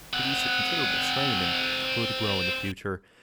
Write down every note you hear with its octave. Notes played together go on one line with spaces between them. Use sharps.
C4 F#5